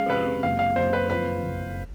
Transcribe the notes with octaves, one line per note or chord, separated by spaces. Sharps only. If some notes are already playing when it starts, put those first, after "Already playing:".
Already playing: C#3 G#3 F5
C3 B4
F#1 F5
F5
F#1 C5
B4
F2 B4
F#1